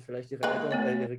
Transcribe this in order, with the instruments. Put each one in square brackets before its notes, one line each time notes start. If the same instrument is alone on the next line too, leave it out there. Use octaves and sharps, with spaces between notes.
[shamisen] G#3 A#3 B4
[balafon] A3 B3 C#5